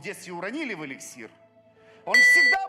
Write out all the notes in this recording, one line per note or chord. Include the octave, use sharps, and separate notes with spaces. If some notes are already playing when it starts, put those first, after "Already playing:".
B6